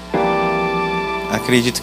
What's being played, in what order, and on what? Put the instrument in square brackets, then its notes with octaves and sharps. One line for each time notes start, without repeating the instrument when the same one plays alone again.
[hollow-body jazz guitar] F2 E3 A#3 [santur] G3 [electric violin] A5 D6